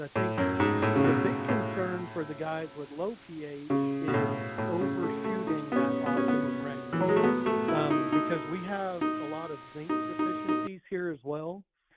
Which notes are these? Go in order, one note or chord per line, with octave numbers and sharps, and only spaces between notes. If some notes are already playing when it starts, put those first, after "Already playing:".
A2
F#2
G#2
A2
C#3
B2
A2
C#3
B2
A2
A2
C#3
A3
A3
D#4
B3
C#4
B3
C#4
B3
E3
F#3
G#3
A3
B3
A3
E4
D#4
D#4
D#4
D#4
D#4
D#4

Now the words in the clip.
I think the big concern for the guys with low pH is overshooting that optimum range um, because we have a lot of zinc deficiencies here as well.